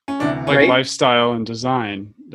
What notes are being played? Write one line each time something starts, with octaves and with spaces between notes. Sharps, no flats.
C#4
D2 C3 E3 D4
C#4